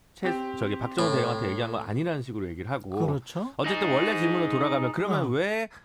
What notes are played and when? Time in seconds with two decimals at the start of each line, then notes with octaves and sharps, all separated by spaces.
0.24 C4 G4
0.99 A2
3.66 D#4 G#4